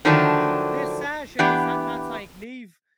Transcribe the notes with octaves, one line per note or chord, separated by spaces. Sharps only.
D3 D#3 F3 F#3 A3 D4
E3 B3 D4 G4